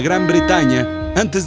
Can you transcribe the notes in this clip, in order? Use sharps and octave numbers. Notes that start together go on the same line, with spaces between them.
D#4